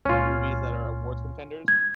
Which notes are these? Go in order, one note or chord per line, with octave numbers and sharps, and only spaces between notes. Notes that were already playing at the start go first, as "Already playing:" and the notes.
C#2 A#2 C#4 F4
G#6